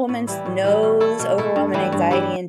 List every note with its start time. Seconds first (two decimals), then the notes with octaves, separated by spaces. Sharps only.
0.09 A2
0.27 E3 G3 E4
0.46 A2
0.64 E3 G3 E4
0.83 B2
1.00 A3 E4 A4
1.19 B2
1.38 A3 E4 A4
1.56 G2
1.74 E3 G3 E4
1.92 G2
2.11 E3 G3 E4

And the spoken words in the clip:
woman knows overwhelming anxiety and